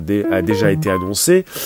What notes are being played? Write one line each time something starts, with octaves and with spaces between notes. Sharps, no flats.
E4
A#4
D#3
C6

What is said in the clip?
a, déjà été annoncé,